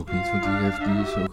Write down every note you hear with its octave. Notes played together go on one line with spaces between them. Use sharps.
F4 F#4 F5
D4
D4 E5
D#4
F#4
G4